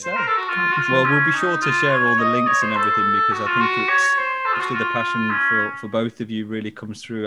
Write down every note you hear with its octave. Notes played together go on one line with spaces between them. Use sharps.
C5
A#4
A4
F#4
F4
F#4
F4
C#4
D#4
F4
C#5
D#5
C#5
C5
A4
F#4
F4
F#4
C#5
C5
A4
F4
F#4
F4
C#4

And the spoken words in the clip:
so well, we'll be sure to share all the links and everything because I think it's obviously the passion for for both of you really comes through.